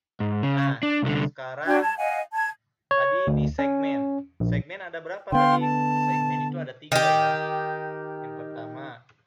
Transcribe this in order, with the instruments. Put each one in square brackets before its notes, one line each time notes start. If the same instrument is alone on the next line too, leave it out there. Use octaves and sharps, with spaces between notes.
[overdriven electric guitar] G#2
C#3
D4
C2 D3
[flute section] D4 F#4 G5 G#6
A5 G#6
D#5 F5 F#5 G#5
A5 G#6
[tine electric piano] C#5
D2
C#4
A#1
[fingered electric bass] D3 B3 [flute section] F5 G5 C6
[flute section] A5
[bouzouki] D#3 G4